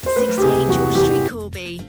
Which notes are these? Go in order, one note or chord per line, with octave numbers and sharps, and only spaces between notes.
C5
A3 B4
G4
C3 G#4
E2 F#4
E3 G4